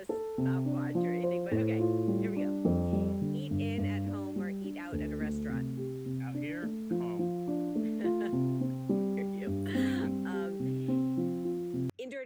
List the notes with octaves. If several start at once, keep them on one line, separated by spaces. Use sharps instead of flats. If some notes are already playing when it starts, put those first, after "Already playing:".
A4
C3
D4
F3
C5
A2
F4
G3
D4
F2
G3
D3
G2
G2
D4
G3
D4
D2
A3
C3
G4
C3
D4
A3
F3
F3
D4
A3
F4
C3
C4
G3
G4
G2
C4
G3
G4
C3
C4
F3
F4
C3